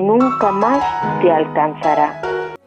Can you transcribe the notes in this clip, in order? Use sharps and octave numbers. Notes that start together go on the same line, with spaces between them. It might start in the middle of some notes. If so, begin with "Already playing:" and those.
Already playing: D#3 F#3
C#6 E6
B5 D#6
G#5 B5
G#5
F#5 A#5
D#3 G#3 B3
E5 G#5
F#4 A#4